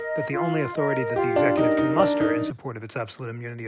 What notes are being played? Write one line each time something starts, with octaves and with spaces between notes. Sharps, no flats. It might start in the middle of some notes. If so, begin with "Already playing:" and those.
Already playing: A#4 D#5
F4
A#4 D#5
F4 G4
D4
D#4 A#4 D#5
D#4
D4 A#4
D#4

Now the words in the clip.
that the only authority that the executive can muster in support of its absolute immunity